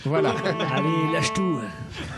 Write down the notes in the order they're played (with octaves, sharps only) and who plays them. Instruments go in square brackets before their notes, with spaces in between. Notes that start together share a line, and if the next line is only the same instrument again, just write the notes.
[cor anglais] A3 [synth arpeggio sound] G4